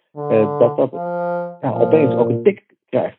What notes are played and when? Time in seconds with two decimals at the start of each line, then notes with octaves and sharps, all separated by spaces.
0.16 D3
0.93 F3
1.70 A#2 F3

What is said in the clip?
dat dat ja, opeens ook een tik krijgt.